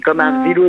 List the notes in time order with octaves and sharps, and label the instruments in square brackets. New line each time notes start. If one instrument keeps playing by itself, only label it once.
[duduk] C4